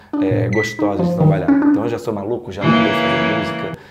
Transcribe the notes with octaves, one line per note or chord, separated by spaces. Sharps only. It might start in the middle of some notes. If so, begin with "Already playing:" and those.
D4
A#2
B6
D#4
F3
D#3
C#4
D4
C#3 E3 A#3